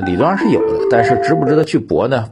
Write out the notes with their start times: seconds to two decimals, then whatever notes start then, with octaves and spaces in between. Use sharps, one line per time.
0.02 C#4
0.20 B5
0.41 E4
0.60 A4
0.79 G4
0.99 F5
1.47 A#4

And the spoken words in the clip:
理论上是有的，但是值不值得去搏呢？